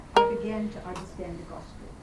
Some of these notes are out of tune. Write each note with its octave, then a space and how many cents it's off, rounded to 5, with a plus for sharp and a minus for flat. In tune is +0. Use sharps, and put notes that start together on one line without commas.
A#4 +20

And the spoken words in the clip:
I began to understand the gospel.